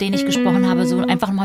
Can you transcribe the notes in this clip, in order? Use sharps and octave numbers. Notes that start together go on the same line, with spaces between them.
C#4
B3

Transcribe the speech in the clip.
denen ich gesprochen habe, so einfach mal